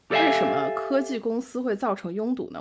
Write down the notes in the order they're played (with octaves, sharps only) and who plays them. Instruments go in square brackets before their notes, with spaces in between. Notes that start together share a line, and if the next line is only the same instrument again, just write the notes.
[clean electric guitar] G4 A4 D5 E5 F5 G#5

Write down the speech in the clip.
为什么科技公司会造成拥堵呢？